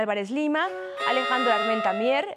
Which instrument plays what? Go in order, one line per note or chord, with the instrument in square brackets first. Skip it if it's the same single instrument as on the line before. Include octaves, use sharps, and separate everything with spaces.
[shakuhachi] F#4 [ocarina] C#5
[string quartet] G#4 F5 A#6 [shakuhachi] D#6
[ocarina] E5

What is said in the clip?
Álvarez Lima, Alejandro Armenta Mier,